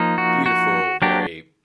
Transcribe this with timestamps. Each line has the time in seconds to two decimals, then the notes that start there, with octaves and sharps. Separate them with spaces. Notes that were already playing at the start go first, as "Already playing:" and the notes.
Already playing: F3 A#3 D#4
0.18 F#4
0.46 F#4
1.02 F#3 A#3 D4 G4